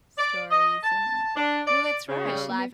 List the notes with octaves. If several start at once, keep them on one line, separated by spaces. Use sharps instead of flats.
D5
D#5
A5
D4
D5
C#3